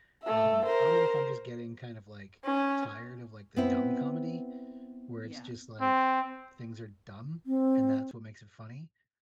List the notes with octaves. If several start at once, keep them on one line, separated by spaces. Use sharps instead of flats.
A3 E5
A#4 C5
C#4
B3 C4 E4
C4
C4